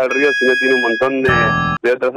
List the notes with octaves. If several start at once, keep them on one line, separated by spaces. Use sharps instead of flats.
G#6 D#7
E1 D2 D6 E6 G#6